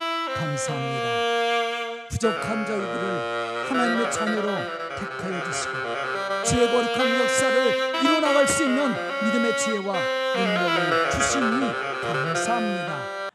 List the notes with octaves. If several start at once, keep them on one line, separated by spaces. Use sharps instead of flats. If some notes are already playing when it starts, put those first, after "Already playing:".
Already playing: E4
C4
A#3
E3
C#3
A#2
C3
E3
F3
G3
C#3
E3
F3
G3
G3
F3
E3
E3
C#3
C3
C3
E3
C#3
C3
C#3
C3
C3
A#2
C#3
C3
G3
G3
A#3
C4
E4
E4
C#4
G#3
G3
F3
C#4
C4
A#3
G#3
F4
E4
F3
E3
C#3
C#3
A#2
C3
C3
A#2
C3
C#3
C3
A#2
C3
E3
F3
F3
G3